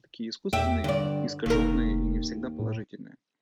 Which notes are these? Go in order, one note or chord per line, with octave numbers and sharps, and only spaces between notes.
E2 G4 E5
G2 D3 D5
F1 D#2 A#4
A2